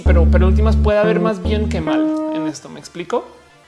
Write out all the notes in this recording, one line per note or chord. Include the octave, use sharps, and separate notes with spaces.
D2
F3
D#2
D#4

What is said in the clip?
Pero, pero últimas puede haber más bien que mal en esto. Me explico.